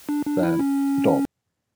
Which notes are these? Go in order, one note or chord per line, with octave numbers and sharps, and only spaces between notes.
D4
D4
E4
C#4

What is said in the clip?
the, the Dáil.